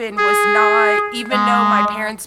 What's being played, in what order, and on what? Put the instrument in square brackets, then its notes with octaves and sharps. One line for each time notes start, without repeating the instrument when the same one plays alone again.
[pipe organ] G#4
G#3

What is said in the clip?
in was not. Even though my parents